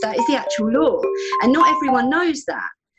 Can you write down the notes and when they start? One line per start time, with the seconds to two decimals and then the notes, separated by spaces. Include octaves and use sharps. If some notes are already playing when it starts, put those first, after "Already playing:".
Already playing: G4
0.19 A#5
0.47 D5
0.76 A#4
1.03 G4
1.32 C6
1.61 C6
1.88 G5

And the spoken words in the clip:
That is the actual law. And not everyone knows that.